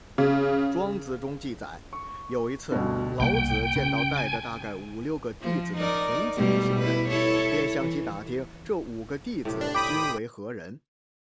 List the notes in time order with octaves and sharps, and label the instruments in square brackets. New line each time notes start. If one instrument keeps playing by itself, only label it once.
[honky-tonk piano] C#3
[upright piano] C#6
D2 G2 B2
[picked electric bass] C2 A#3 [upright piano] F#5 [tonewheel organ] G5
[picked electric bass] C#3
[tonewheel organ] G#5
[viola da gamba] F3
D#4 A#4 D5
B2 G3 A3
E4 B4
E4 A4 C#5
E3
[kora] A2 C3 G4
[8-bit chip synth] D4
[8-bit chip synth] G5 B5 D#6 [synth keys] D6
[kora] E4 C5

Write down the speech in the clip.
庄子中记载，有一次老子见到带着大概五六个弟子的孔子一行人，便向其打听这五个弟子均为何人。